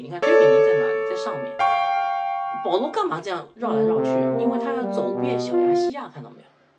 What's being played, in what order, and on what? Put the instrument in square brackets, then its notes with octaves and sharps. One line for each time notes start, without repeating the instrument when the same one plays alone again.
[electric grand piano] A4 C#5 D5
F5 G5 C#6
[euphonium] A3
C3
A#3
G3
B2
F4